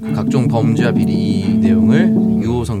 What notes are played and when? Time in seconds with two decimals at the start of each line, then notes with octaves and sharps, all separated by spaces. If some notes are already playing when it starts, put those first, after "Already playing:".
Already playing: A3
0.10 D3
0.27 A3
0.45 D3
0.62 D3
0.78 F#3
0.96 A3
1.14 F#3
1.30 A3
1.48 A2
1.65 A3
1.83 A3
1.99 A3
2.16 F#3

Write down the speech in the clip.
그 각종 범죄와 비리 이 내용을 유호성